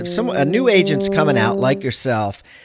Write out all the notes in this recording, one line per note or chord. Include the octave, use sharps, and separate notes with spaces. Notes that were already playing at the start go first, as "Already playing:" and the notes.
Already playing: F3
F#3
G3